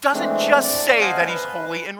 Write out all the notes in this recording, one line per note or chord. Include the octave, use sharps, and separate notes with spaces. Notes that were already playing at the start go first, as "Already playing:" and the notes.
E3 G#3 A3 C4 D4
D5
C5 D#5 F5 F#5 G#5 A5
B4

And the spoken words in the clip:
doesn't just say that he's holy and